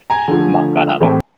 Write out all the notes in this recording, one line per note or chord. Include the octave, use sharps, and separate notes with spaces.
G#5 A#5
D3 F3 A3
A2 E3 A3 C4 E4